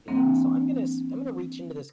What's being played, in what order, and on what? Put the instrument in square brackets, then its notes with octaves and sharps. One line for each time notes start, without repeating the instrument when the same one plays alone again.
[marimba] E3 F#3 A#3 C4 D4